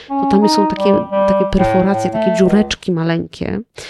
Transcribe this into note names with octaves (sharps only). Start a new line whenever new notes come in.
C#4
D#4
G3
G3
A2
A2
A3
C#2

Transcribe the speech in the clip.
to tam są takie, takie perforacje, takie dziureczki maleńkie